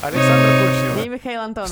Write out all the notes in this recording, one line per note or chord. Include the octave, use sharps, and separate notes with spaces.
C3 D#4 C#5